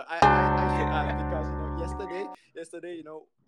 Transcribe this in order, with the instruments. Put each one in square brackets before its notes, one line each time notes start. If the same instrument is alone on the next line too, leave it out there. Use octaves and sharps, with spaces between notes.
[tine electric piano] C#2 A5 G6 [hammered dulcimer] F#3 D4 C5 [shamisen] G#4